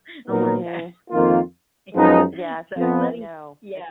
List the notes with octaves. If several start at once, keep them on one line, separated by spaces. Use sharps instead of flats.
A#2 F#3 B3 D#4 A#4
F2 D#3 A#3 F4
F#2 F3 G#3 B3 D#4
F2 F3 B3